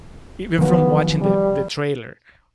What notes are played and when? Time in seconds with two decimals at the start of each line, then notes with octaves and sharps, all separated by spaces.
0.59 D#3 F3 F#3 B3
1.21 G3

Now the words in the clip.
even from watching the the trailer.